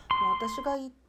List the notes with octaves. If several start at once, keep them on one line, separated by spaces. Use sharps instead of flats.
C6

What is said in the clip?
私が行っ